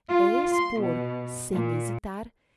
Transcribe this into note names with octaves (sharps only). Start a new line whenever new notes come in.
F4
C6
B2
A#2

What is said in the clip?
é expor, sem hesitar,